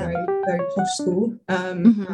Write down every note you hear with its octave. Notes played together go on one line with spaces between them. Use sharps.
E2
F5
G4
G5
C#5
F#5
D4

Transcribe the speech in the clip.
a very very posh school um, mm-hmm.